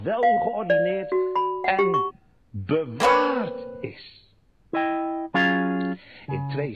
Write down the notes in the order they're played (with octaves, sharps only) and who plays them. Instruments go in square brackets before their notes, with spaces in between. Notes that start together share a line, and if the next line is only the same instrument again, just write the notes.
[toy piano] F5
D5
F#4
B5
F#5
G4
C#6
[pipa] A#3 C4 B4 C#5
[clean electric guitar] E4 D#5 G5
F#3 C#4 F4 G#4 F5
C#3